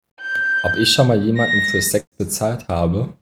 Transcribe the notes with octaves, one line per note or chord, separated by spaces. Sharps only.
G6
A#6